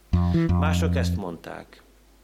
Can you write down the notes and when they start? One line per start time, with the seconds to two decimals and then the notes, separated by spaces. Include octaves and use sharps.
0.13 F2
0.34 E3
0.49 F2